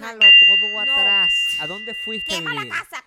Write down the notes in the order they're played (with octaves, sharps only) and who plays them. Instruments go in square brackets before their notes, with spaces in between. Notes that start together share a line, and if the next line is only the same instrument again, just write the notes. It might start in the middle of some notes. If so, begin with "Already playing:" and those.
[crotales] B6 F7